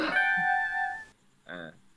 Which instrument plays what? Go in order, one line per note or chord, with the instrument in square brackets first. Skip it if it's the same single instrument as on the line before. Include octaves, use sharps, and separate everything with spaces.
[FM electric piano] F#5 G5 [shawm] A5